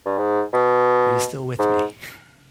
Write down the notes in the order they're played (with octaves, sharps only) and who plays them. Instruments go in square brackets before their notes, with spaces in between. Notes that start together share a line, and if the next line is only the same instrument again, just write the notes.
[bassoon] G2
G#2
B2
G#2